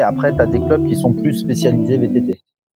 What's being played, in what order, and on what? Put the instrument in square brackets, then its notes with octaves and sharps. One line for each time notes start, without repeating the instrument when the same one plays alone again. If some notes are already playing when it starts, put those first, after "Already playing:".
[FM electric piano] D3 C4
E4
E2
E4
F#4
D3 E4
F#3
A3
E3
E4
A2 D4
C4
G3
B3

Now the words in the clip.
Après, tu as des clubs qui sont plus spécialisés VTT.